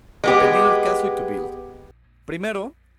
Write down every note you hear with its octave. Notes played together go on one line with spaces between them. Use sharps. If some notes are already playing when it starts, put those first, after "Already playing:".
G#3 B3 G4